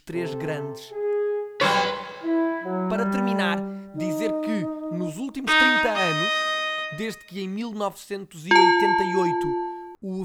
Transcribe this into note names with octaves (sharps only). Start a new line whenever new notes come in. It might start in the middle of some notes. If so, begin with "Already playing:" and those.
C3 A4
G#4
B1 G#2 F#3 G3 B4 C#5 C6
E4
F#3
G3
D#4
D#4
D#5
F4 A5